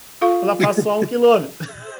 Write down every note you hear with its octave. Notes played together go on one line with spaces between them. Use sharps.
F4 A4 F5 C#6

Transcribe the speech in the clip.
Ela faz só um quilômetro.